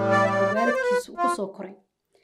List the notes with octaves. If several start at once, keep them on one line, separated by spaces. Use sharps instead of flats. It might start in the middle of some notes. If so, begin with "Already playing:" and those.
Already playing: A2 G3
D5
E5
D5
C5
D5
C5
B4
F4